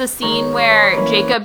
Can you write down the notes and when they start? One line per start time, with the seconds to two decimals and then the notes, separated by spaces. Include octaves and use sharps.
0.22 D#3 G#3 D#4 A#4 C#5
0.58 C#5
0.70 B4
0.82 C#5
0.94 E3 A#3 C#4 B4